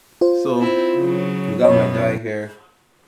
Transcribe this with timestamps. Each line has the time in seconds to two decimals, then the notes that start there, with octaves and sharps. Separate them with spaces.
0.21 F4 C5
0.60 C4 E4
0.96 C#3 F#3
1.64 F#2 B2 B3 C#5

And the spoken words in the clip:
So, we got my guy here.